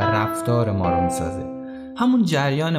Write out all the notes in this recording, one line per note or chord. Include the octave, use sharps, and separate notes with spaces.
E4
C4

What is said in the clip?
رفتار ما رو می‌سازه. همون جریان